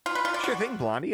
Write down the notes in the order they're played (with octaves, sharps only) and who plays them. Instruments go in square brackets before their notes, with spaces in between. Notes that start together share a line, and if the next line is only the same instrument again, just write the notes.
[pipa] F4
B4
F4
D5
F#4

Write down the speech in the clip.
Sure thing, Blondie.